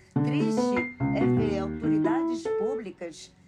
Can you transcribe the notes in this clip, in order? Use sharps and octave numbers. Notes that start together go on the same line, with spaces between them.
D3
A3
B3
C7
C#2
B2
D#2
D#3
E4
A4